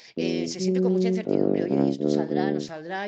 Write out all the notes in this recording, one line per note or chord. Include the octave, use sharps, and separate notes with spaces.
E2
F#3
G1
C#2
D2
D2